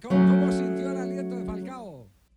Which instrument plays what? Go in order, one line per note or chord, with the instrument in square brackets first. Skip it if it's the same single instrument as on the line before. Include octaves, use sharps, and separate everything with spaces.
[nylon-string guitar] F#3 A3 C#4